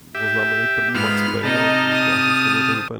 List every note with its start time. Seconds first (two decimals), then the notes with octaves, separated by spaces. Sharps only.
0.15 G4 E5
0.94 G#2 B3 F4 B5 F6
1.43 C3 D#4 D#5 A5 F6
1.93 D#6